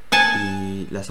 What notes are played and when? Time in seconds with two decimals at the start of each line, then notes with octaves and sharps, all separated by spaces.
0.12 F#5 G#5 A5